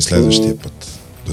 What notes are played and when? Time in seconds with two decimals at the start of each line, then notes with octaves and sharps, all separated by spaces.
0.15 A#2
0.24 A2